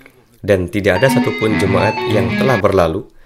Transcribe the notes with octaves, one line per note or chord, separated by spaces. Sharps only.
A#5
B3
G#4
E2
A#2
A5
F#4
A#2
G#3
F#3